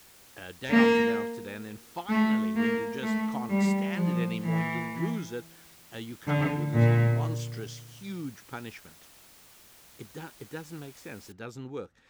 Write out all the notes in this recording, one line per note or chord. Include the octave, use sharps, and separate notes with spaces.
A#3
A3
A#3
A3
G3
F3
E3
D3
A#2